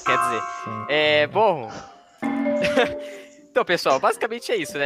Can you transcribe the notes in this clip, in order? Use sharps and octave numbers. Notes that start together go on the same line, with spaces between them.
F5 C6 C#6 D#6 E6 G6
A#3 C#4
D5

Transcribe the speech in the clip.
Quer dizer. Sim. É. Bom. então, pessoal, basicamente é isso, né?